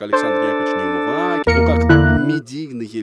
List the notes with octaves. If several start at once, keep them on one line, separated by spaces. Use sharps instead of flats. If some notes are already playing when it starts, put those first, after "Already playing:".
D4 A4 C5
E2 A#3 A#4 C#7
D3 E4 F#6